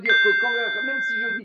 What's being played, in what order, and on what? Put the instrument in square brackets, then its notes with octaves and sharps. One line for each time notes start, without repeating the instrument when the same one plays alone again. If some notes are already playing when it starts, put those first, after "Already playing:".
[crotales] G6 C7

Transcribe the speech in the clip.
dire que quand, même si je dis